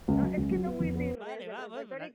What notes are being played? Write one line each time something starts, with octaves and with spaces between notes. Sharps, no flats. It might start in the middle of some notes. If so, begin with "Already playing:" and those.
C#2
F#3
C#2
F#3
B3
F2
B3